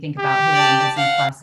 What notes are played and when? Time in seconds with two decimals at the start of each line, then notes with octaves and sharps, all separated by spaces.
0.19 G4
0.54 D5 A5
0.96 F5 F#5